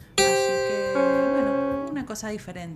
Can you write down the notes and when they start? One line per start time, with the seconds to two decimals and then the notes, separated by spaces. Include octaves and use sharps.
0.18 G4 C5
0.95 C#4